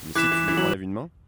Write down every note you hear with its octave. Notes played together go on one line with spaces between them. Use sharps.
E3 D6 F#6 B6 E7
E3
E3
F#3 F#7